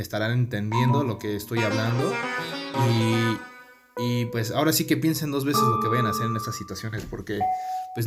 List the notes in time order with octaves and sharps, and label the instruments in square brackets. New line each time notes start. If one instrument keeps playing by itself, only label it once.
[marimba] A#3 B5 C6
[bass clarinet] A#2 [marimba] B5
[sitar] A#3
C4
A2
G4
A#3
B3
E3
C#4
C3
E4
B4
B3
[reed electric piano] B4
[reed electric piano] A3 G#4 A4 [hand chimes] D6 D#6
[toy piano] F#5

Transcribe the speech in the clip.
estarán entendiendo lo que estoy hablando. Y, y pues ahora sí que piensen dos veces lo que vayan a hacer en estas situaciones porque pues